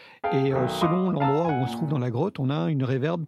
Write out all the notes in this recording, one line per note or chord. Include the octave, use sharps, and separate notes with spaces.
G#4 F5 G5 A5
B1 D#3 A4
D#5 F5 B5 C6 D6 D#6
F5 A5 A#5 E6
F#5 G#5
A#2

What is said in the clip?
et euh, selon l'endroit où on se trouve dans la grotte, on a une réverb